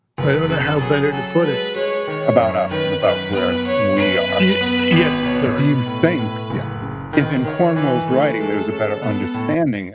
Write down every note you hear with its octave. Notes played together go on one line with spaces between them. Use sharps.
F#1 B4
C#3 A4
F#3 G#4
F#3 A4
G#3 B4
G#3 C#5
D#3 C#5
F#2
D#3 B4
F#2 B4
B3 B4
B3 C#5
F#2 B4
F#2
B3
G#1
B2 C#5
B2 B4
A2
A2
F#1
C#3
D#3 B4
D#3 C#5
E3 B4
A3 B4
G#3 A4
C#4
B3
A2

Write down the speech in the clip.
I don't know how better to put it. About us and about where we are. Y- yes, sir. Do you think, yeah, if in Cornwell's writing there's a better understanding